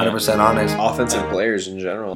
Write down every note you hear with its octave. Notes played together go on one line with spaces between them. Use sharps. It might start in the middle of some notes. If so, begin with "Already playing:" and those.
D#2 D#3 G#3 G#4
D#2 D#3 A#3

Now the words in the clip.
100% honest. offensive players in general.